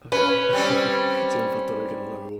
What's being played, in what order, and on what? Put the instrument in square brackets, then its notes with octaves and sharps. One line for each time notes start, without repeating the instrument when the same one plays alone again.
[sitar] C#4 [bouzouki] B4
[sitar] G3 C4 C#4